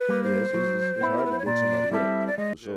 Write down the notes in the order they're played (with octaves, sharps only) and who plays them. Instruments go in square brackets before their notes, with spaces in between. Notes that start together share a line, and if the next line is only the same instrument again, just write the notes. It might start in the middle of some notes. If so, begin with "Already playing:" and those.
Already playing: [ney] B4
[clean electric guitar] G3 A#3
[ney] C5
[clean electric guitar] F#3
B3 E4
[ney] A#4
B4
C5
C#5
[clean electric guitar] A#2 [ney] D5
[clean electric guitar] G3 C4 E4 A4 [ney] E5
[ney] D5
[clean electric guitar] G#3 [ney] D#5